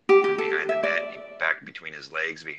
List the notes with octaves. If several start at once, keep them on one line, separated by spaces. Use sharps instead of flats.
G4
G4
A4
E5
D5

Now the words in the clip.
from behind the net. He back between his legs